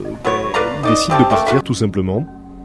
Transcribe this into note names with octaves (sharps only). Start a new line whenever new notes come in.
F#3 B3 C#5
B4 D5 F5 A#5
D#4 D5 D#5
C3 C4 G4 A5
A3 A#3 G5
F#4 B4 E5